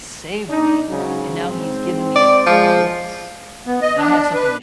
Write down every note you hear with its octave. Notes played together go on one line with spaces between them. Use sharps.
D4 D#4
G#2 C#3 F#3
G#2 C4
D5
F3 G#3
B3
D#5
D4
B4